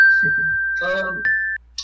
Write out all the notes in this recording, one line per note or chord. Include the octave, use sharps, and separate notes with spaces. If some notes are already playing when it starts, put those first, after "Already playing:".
Already playing: G6
A6